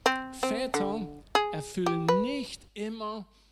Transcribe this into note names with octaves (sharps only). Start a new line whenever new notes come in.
C4
C4
D3
G#4
G4
B4